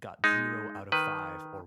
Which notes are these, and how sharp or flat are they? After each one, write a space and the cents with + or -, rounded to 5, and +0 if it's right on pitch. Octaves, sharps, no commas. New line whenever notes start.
G#3 +0 D#4 +0
D#3 +0 B4 +5